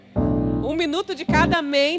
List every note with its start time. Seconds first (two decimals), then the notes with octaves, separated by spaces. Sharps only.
0.16 B1 A2 E3 A3 D4
1.28 D2 C3 G3 D4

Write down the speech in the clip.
Um minuto de cada amém.